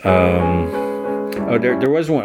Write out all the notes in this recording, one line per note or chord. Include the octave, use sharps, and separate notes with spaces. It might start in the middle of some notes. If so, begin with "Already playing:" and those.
G#3 C#4 G#4 B4
G#3 C#4 G#4 B4
G#3 C#4 G#4 B4
G#3 C#4 G#4 B4
G2 G3 C#4 E4
G3 C#4 E4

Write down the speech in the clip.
Um, Oh, there, there was one.